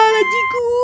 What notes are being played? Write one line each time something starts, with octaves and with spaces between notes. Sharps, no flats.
C6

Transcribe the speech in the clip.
laciku,